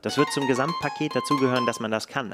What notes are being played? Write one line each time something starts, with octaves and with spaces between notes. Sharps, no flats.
F#5
C6
A#5
A#5
C#6
C6
G#5
C6
C6
C#6
C6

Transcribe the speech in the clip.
Das wird zum Gesamtpaket dazugehören, dass man das kann.